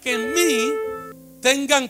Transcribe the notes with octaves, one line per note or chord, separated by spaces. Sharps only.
A4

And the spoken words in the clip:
que en mí tengan